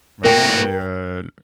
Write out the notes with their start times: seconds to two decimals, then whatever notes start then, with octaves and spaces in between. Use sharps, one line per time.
0.24 A2 A#3 F#4 A#4 G5